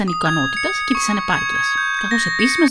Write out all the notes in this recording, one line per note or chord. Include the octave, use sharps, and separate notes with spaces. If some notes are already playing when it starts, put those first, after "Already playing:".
D#6
G#6
C#7
C#6
G#6
G#6
G6
A#6
C#7